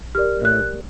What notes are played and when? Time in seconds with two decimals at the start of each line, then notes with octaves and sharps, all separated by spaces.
0.15 G4 A#4 D5 F6
0.45 F#6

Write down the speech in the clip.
uh,